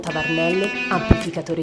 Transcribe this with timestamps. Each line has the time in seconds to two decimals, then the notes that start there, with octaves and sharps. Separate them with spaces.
0.11 B3
0.54 B3
0.75 B3
0.97 A3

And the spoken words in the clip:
Tavernelle, amplificatore